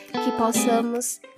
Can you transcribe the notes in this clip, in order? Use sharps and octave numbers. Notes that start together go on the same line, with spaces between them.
B3 A4
G3 A3 B3 C4 G#4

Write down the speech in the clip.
que possamos